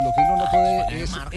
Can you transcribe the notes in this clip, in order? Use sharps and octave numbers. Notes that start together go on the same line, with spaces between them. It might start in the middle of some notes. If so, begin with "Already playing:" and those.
Already playing: F5
G5
F5